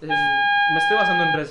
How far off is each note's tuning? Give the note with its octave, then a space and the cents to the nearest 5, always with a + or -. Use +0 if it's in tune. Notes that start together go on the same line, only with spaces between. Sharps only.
G#5 -35